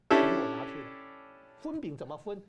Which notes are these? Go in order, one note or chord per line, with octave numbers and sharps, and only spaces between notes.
C#4 D4 E4 G4 A4